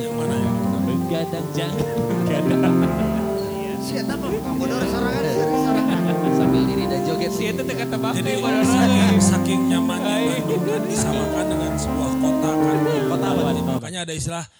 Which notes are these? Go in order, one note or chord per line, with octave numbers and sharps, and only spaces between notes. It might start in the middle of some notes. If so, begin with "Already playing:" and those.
Already playing: A#3
A#2
G2
G2
C4
F3
G4
G4
D3
D3
A#3
A#2
F3
D#4
C3
F3
D2
A3
G3
G3
G3
C3
A3
C2
D#2
C4
C3
C2
A#3
A#3
D#3
C4
A3
F3
D#3
C3
C2
G3
F4
G3
A3
F3
C3
C3
A#2
A#2
G4
C4
G2
G2
F3
F3
C4
C4
A3
C4
D#4
D3
F3
D4
A3
D2
D#4
D#4
D2
D2
C4
C4
D#4
D#3
D3
D4
C3
A#3
F2
C4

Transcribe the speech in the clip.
yang mana yang mana Begadang jangan begadang. Iya. Si Eta mah ngabodor sorangan, seri sorangan. sambil diri dan joget Si itu lagi teka tebak jadi saking, saking nyamannya. Bandung kan disamakan dengan sebuah kota kan Kota apa Makanya- ada istilah